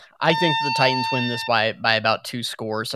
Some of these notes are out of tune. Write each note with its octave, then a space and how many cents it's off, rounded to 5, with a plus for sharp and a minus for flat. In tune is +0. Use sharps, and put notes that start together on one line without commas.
A5 +45